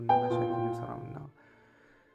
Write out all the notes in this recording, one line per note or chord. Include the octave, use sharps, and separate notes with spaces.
B3 G5
A#2
A#2